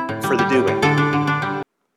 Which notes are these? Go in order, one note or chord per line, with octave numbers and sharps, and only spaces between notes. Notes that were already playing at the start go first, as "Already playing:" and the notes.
Already playing: C4 E4
A2
G3
G3
A2
A2
D3 A4
D4
D3
D4
G3